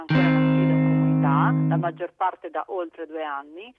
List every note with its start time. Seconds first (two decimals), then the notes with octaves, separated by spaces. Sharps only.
0.10 D#3 C4